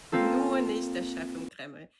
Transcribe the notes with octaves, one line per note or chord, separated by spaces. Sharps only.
A#3 C4 F4 A4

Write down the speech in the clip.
nur nicht der Chef im Kreml.